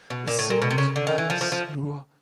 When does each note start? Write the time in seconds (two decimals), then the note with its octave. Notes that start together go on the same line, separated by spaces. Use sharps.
0.10 B2
0.27 A#2
0.39 A2
0.50 A#2
0.62 B2
0.71 C3
0.78 C#3
0.96 D3
1.07 D#3
1.18 E3
1.30 F3
1.41 F3
1.52 F3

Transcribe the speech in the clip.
es sind alles nur